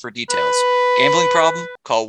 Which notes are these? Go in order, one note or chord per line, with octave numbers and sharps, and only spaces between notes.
B4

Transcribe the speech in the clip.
for details. Gambling problem? Call